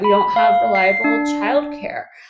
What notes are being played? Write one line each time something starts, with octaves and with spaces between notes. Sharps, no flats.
B5
F5
C7
D4